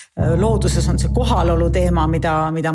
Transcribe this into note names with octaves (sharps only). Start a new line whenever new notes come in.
C2 G#2 B2 D#3